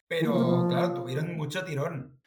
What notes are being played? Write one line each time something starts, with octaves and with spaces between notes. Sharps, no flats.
E3
A#3
F3
A#3
F3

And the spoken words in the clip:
Pero claro, tuvieron mucho tirón.